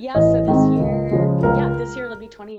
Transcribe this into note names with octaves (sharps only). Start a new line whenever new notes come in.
A1 D#5
G#2 D#3 G#3 C4
C#2
C#3 F3 G#3
C#2 A#4